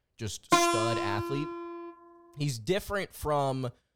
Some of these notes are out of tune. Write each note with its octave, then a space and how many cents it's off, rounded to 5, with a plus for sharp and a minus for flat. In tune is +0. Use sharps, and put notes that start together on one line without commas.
F4 -35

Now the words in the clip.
just stud athlete. He's different from